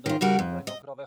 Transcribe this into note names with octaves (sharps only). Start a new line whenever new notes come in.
D#3 F4
C#3 G3 F#4 A#4
F2
D#5